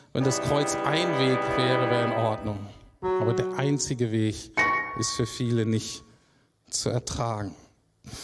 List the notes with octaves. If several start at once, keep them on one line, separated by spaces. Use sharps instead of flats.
C#3 E3 G3 B3 D#4 E4
F#3
C#6 A#6 C#7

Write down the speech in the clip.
Wenn das Kreuz ein Weg wäre, wäre in Ordnung. Aber der einzige Weg ist für viele nicht zu ertragen.